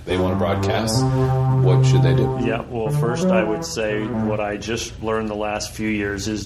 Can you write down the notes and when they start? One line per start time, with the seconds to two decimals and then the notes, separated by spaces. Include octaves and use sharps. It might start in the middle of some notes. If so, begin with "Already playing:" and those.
0.10 F#2
0.28 G2
0.46 G2
0.71 A2
0.95 C3
2.85 D3
3.04 E3
3.21 F#3
3.40 E3
3.89 B2
4.13 A2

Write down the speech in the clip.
They want to broadcast. What should they do? Yeah, well, first I would say what I just learned the last few years is